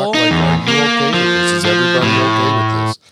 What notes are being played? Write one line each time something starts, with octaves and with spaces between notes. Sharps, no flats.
D#4
E2
A#3
F3
F3
A2